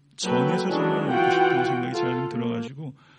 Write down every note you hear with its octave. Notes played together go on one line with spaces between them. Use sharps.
F#3 A#3 A4 B4 G5
E3 F#3 G#3 C#4 D4
E3 F4 F#4 F#5 G5
F4 A4
A#3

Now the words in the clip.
전에서 성경을 읽고 싶다는 생각이 제가 좀 들어가지고